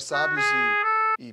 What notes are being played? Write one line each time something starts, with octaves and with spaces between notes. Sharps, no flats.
F#4
G#4
A4